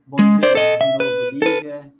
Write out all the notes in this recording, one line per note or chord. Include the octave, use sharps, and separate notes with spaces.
G#3
C5 D5
A4 D#5
E5
B4
A4 B4